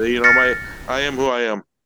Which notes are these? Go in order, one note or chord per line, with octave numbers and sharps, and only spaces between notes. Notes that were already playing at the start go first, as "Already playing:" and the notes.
F6 A6 A#6 C#7